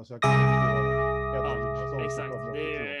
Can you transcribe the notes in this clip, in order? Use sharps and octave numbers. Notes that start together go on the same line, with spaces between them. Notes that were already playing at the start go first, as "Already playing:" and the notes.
C2 G#4 E5 D6 D#6 A#6